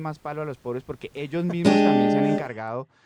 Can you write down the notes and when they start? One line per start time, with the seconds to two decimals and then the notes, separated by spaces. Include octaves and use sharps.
1.65 G#3 D4 G4